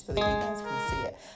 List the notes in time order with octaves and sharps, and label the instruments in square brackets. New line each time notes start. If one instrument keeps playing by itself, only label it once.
[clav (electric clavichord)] G#3 G#4
[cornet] A#4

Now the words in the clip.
so that you guys can see it.